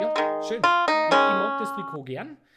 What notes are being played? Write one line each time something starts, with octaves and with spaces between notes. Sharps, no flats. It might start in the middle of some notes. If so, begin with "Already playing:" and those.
Already playing: D#4
D#3 G#3
F4
D#4
D#3 G#3 C#4